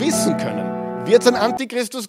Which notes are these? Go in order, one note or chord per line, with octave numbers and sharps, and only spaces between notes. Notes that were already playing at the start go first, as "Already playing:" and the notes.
Already playing: B2 F#3 A3
E5
F#5